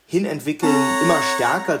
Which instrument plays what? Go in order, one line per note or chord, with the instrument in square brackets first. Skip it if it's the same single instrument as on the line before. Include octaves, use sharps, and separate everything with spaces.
[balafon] C4 A4 [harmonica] C#5 F#5 A#5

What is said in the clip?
hinentwickeln, immer stärker